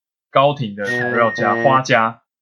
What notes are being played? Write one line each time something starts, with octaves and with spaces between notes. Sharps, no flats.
B2 A#6
G#6
A#6
A#2